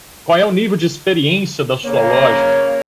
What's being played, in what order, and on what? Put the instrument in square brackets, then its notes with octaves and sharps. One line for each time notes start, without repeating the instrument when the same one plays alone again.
[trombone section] C#3 A#3 [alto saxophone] C#5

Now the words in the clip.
qual é o nível de experiência da sua loja?